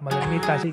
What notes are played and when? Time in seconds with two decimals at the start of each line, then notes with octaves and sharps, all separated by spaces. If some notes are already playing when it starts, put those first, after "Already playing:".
0.11 F#3 G#4
0.43 G#4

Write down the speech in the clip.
modernita, así